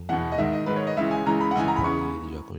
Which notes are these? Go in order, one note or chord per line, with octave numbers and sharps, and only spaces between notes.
E2 B2 F#5
D#5
G#2 D#3 E5
D#5
G#2 D#3 B4
C#5
D#5
C#2 C#3 E3 E5
G#5
C#2 C#3 E3 A#5
B5
F#5
C#2 C#3 E3 G#5
A#5
B5
C#3 E3 C#6